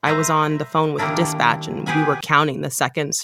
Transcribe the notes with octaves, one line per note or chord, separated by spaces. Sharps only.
B4 C5 E5 A#5
D#3 G3 A#3 D4 E4
G4 G#4 B4 F#5 G#5